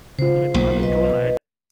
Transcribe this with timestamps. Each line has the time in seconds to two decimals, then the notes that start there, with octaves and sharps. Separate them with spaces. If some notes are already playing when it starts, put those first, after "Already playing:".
0.19 C#3 F4 C5
0.54 B1 A#3
0.80 B4 D#5